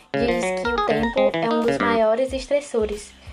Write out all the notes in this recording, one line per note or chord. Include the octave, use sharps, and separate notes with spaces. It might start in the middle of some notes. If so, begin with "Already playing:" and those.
C#3
F3
F#3
A#4
G#4
D3
A#5
G#3
E3
D#4
C#3
G2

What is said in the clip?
diz que o tempo é um dos maiores estressores.